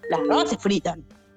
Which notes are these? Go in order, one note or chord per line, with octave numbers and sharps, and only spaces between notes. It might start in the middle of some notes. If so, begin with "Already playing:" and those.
A#4
B4
D4
A4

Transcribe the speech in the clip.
Las rabas se fritan.